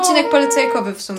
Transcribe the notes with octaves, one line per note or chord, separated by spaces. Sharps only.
A#4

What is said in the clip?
odcinek polecajkowy w sumie.